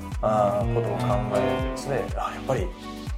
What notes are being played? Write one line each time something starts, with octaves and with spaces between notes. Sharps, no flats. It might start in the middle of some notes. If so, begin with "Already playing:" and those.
B2
A#2
B2
C3